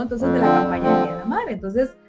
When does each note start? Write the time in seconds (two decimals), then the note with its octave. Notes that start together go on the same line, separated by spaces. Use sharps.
0.21 F2
0.42 D3 F3 C4
0.62 F2
0.83 D3 F3 C4